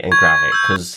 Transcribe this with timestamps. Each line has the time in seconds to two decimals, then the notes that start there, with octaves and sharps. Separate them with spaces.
0.12 C#6 G#6
0.52 E6 G6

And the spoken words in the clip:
and Gravik because